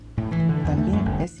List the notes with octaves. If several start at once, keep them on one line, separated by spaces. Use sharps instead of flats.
A2
E3
D3
E2
A3
F#2
G1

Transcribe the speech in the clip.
También es